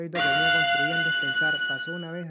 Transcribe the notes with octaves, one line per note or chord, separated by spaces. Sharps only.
F5 F#6
F#6